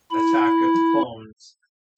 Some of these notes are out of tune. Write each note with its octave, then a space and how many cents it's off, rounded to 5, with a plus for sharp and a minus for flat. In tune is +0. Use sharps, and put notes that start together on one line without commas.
E4 +0 B5 +0